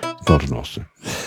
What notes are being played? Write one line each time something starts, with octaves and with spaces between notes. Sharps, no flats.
E4
F#4